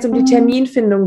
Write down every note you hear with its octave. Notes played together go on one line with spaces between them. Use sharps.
C4